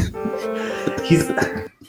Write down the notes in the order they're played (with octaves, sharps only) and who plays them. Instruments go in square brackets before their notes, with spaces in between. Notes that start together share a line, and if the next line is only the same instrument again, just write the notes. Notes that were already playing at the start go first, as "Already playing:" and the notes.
[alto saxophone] G3 [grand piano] A4
[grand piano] C5
[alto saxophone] A3 [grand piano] A#4
[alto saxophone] G3 [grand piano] C5
[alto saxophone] C4 [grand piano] A#4
[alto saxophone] C4
[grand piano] A4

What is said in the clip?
he's.